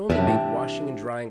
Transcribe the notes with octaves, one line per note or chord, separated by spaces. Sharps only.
E2 C3 E3 G3 D4
F#2
A2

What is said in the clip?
only make washing and drying